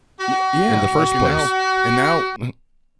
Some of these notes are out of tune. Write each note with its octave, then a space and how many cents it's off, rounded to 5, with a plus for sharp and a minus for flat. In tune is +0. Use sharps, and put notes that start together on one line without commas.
F#4 +35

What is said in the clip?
Y- Yeah, In the first and now- place. and now,